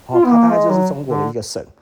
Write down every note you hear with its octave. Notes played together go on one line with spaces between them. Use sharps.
F4
B3
A#3
G#3
F#3
D3